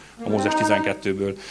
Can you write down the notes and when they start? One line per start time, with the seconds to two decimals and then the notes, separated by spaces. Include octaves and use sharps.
0.20 A#3
0.28 G3
0.36 C4
0.44 D#4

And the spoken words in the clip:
a Mózes 12-ből.